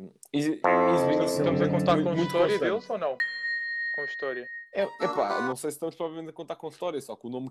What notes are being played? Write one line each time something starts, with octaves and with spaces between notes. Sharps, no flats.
F2 E4
F#2 D3
B4
A#6
A#5
A#3 D4 E6
F#4
F4 G4 B4 F#5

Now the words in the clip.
eh, Estamos, a contar muito, com a história constante. deles ou não? Com a história. É, epá, não sei se estamos provavelmente a contar com história, só que o nome